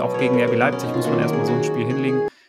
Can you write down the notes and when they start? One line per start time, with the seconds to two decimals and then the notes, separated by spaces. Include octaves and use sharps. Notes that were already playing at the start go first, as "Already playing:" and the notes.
Already playing: B2 F#3 B3
0.14 B4 C#5
0.33 A#4
0.47 A#4
0.61 B3
0.72 C#4
0.83 D#4
0.94 F4
1.04 D#3 F#3 A#3 F#4
1.22 A#4
1.33 G#4
1.48 F#4
1.90 G#4
2.08 G#4